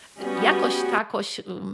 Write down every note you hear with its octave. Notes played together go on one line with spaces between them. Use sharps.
G3 B3 C#4 F#4 G4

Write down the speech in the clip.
jakoś takoś